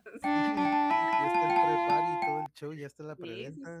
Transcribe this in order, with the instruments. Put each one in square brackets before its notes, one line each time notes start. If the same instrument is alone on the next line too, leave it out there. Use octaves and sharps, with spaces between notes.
[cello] D4 [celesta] G5
[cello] D4 [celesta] A5
[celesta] G5
A5
[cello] E4 [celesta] A5
[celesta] A5
[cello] F4
[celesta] A5
G5
A5
A5
G5